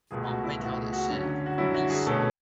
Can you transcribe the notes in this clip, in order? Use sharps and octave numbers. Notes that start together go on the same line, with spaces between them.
C#2 B2 A3 G#4
F#4
E4
C#2 B2 A3 F#4
G#4
F#4
F#2 D3 F#3 C#4
F#4
F#2 D3 F#3 C#4 E4
F#4
G#4
B2 A3 C#4 A4